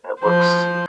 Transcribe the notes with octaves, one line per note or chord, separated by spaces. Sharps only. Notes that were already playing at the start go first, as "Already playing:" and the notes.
F3 C5